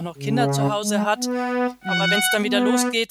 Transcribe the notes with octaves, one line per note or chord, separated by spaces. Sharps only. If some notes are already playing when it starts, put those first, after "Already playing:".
C#3
G#3
B3
F#5
B3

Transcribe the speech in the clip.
noch Kinder zu Hause hat. Aber mhm. wenn es dann wieder losgeht